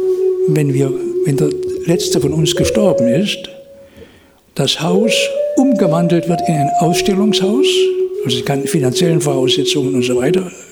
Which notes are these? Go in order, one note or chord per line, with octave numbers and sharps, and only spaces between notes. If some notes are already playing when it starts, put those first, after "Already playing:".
Already playing: F#4
F4
F#4
F4
F#4
F#4
G#4
F#4
F4
F#4
F#4
F4
C#5
B4
C#5
A4
B4
C#5
D5
D5
F5
F#4
G#4
F#4
F#4
F4
F4
F#4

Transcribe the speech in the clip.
wenn, wir, wenn der letzte von uns gestorben ist, das Haus umgewandelt wird in ein Ausstellungshaus, also die finanziellen Voraussetzungen und so weiter